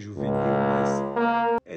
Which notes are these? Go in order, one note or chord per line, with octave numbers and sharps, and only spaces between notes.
C#2
A#3